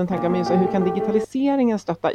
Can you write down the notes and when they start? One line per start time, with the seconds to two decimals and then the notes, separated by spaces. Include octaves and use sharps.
0.12 A#2
0.30 A#2
0.46 G4
0.64 A3
0.81 G4
1.00 A3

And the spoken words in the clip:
en tanke om just hur kan digitaliseringen stötta?